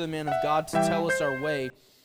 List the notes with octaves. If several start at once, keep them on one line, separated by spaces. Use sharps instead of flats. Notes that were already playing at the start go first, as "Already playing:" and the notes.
E5 F#5
E3 G3 E5 G5
C5 G6 C7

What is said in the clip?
the man of God to tell us our way.